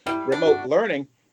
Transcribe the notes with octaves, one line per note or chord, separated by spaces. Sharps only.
G3 E4
D4
F#4